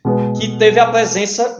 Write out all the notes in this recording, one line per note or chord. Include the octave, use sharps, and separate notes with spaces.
B2 G#3 B3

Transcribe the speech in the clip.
que teve a presença